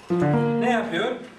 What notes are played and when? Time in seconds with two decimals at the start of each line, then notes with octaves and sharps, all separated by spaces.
0.10 F3
0.22 D3
0.33 A#3